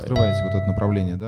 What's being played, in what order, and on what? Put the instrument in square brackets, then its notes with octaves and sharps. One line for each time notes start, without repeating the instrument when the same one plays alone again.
[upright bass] G2 C3 [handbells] E5